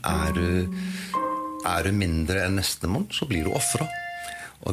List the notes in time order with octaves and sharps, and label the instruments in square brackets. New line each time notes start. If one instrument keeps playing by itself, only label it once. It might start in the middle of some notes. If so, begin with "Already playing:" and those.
[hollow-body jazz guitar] F#3 G#3 F#4 G4
D#4 C5 C6
[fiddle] F5
[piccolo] A6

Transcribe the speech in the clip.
Er du, er du mindre enn nestemann, så blir du ofra. Og